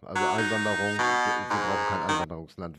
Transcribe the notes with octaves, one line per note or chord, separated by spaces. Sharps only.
F#3
D#4
B2
G#2
D#3